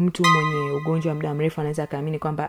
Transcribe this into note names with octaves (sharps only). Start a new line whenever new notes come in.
C6 D#6 B6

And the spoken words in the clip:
mtu mwenye ugonjwa wa muda mrefu anaweza akaamini kwamba